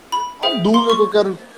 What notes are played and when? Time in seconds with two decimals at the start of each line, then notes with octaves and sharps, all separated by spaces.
0.12 B5
0.43 G#4 C5 E5 G5
0.74 C6
0.90 C#6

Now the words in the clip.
a dúvida que eu quero,